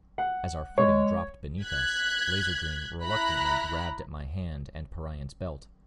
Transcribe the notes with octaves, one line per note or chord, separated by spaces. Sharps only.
F#5
G#3 C#5 C#6
F#6 G#6 B6
E4 A#5 B5 F#6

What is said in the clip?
As our footing dropped beneath us, Laserdream reluctantly grabbed at my hand and Parian's belt,